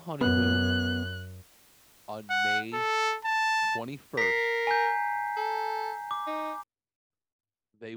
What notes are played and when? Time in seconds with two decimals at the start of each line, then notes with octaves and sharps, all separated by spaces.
0.21 F#2 B3 F#6
2.30 F#5
2.73 A4
3.25 A5
4.17 A#4 B6 C7
4.67 G#5 A#5 G6
5.37 A4
6.11 D6
6.27 D#4